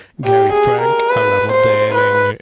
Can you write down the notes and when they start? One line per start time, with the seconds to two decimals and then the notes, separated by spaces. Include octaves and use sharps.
0.25 G4
0.53 G#4
0.81 A#4
1.09 B4
1.52 C5
1.94 B4